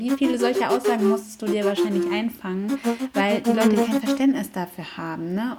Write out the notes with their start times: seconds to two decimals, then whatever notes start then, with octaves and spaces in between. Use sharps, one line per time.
0.09 C#4
0.23 E4
0.40 G4
0.55 G4
0.70 G4
0.84 G#4
1.00 G4
1.47 F4
1.62 G4
1.77 F4
1.92 F4
2.69 C#4
2.84 A#3
2.99 C4
3.14 C#4
3.29 A#3
3.45 A#3
3.61 A#3
3.76 A#3
3.91 C#4
4.06 C#4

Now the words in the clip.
Wie viele solche Aussagen musstest du dir wahrscheinlich einfangen, weil die Leute hm. kein Verständnis dafür haben ne?